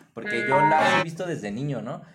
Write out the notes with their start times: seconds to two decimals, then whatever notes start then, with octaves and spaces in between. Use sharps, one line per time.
0.24 G#3
0.52 A#5
0.78 A#2 F#3 G3 C4 C#4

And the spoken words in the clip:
Porque yo las he visto desde niño, ¿no?